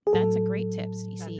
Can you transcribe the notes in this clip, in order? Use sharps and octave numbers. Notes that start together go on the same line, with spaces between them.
G#4
A2 F#3 A4